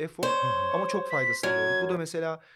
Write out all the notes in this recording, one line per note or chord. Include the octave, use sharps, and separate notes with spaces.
C5 C#5
B6
F#2 G#6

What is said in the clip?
efor Hı hı. ama çok faydasını gördük. Bu da mesela